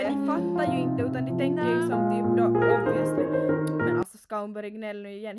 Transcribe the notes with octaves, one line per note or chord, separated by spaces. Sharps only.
G#3 C#4
F3
F4
C3 D#4
C3
F3
A#2
G#3 F4
A#2
A#3 G#4
A#4
G#4
D#3 C5
D#3 C#5
C5
D#3 A#4
A#2 A#4